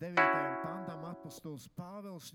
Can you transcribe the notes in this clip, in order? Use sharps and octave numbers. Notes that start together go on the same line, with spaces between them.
C#4 E4 F#4